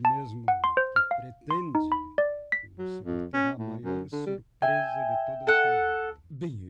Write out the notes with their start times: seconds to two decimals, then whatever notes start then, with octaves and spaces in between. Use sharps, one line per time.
0.05 A5
0.48 F#5
0.64 C6
0.77 C5
0.96 F6
1.11 F5
1.51 C6
1.75 D#4
1.92 B5
2.18 D5
2.52 B6
2.79 F#3
3.05 F2
3.33 C#4
3.59 A2
3.84 F#2
4.12 D3
4.26 G3
4.62 E5 G5 G#5
5.47 A4 F#5